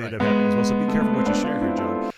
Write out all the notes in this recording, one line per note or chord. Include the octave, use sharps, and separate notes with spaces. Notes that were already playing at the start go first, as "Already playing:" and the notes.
G#3 B3
A3
B3
C4
B3 D4
D4 F4
C4 E4
F4 A4